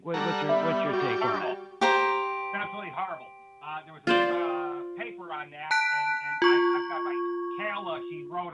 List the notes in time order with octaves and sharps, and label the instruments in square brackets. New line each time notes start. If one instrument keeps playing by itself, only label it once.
[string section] G3 [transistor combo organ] A4 F#5 A#5
[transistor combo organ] B3 [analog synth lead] E5
[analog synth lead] F#4 [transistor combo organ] G4
[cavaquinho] G4 C5 A#5
[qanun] F4 C5 D5
[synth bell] A5 F#6 B6 D7
F4 C#6